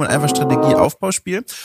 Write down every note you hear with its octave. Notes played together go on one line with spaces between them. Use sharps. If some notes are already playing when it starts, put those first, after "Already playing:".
A2 F#3 A3 B3
C3 C4
D#3 D#4
C4